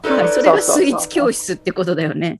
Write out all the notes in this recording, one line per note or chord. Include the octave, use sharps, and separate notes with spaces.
D#4 A4 B4 C#5 D5